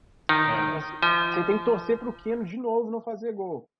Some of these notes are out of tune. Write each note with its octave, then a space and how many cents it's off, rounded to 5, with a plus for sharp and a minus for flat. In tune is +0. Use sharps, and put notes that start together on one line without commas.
D#3 -15 D#4 +0
F3 -30 D#5 +45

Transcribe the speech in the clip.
É. Assim, você tem que torcer para o Keno de novo não fazer gol.